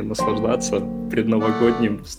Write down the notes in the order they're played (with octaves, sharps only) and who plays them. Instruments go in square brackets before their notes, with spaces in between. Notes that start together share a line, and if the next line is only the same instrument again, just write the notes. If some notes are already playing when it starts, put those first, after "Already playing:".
[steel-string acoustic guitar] D3 F#3 G5 [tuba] A#3 [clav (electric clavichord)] C5
[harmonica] A3 D5 F#5